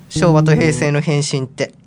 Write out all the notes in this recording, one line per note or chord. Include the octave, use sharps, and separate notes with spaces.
D#3
B2